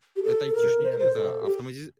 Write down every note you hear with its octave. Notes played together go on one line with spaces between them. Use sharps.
G4
A4
A#4
C5
A#4
C5
A4
G4